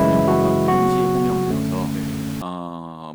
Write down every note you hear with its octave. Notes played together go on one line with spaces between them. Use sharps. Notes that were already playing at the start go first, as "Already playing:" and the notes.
Already playing: F#2 C#3 E3 G#3 E4
F#4
C#3 F#3 B3 F#4
F#2 D3 A3 C#4